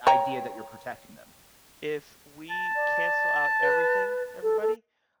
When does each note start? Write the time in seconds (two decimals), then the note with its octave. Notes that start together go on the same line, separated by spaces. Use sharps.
0.07 C#5 G5 A#5
2.50 A5
2.76 D5
3.62 B4
4.43 A4
4.62 A4